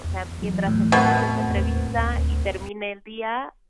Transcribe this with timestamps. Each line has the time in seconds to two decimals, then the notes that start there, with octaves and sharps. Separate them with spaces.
0.04 E2
0.42 E3 F#3
0.67 A2
0.92 B2 C4 A#4 C5
1.54 D#2
1.98 D2